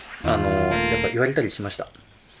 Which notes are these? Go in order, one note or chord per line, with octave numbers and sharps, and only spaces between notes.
E2 D#3 F4
D#1 A3 A#3